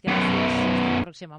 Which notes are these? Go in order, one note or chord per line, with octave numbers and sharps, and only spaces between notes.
F#2 B2